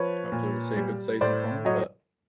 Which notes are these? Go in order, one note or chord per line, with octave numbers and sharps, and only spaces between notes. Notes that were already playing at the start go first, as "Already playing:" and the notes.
Already playing: F3 B4 C#5
A#2
G3
A2 C5 D5
F#3 C#5 D#5